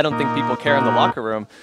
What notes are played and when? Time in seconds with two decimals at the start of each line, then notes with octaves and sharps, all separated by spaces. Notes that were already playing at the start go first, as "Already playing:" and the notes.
0.11 A#2 A#3 D#4 A#4
0.66 A#2 A#3 D#4 F#4 A#4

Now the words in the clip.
don't think people care in the locker room